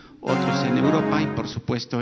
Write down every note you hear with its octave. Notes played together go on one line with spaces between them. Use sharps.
C#3 F#3 C4 F5
F#2 C#3 G#3 D#4